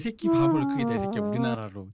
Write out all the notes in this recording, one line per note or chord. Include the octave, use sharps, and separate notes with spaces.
E4
D#4
C#4
A#3
G3
A#3
G#3
A#3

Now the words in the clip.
새끼 밥을 그게 내 새끼야 우리나라로